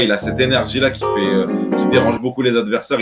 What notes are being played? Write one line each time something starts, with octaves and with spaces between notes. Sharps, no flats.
D2 G#2
F#4 G#4 A#4 C5 A#5 D6
F#3 G3 B3
F#3 G#3 C4 D#4 F#4
G3 A#3 C4 D4 F#4 A#4
F#2 C3 D4 A#4 G#6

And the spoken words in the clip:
Il a cette énergie-là qui fait, euh, qui dérange beaucoup les adversaires.